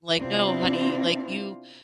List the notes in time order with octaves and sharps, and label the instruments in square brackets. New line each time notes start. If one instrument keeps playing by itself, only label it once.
[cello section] C3 B3 C4 D4 E4 F4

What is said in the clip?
Like, no, honey, like you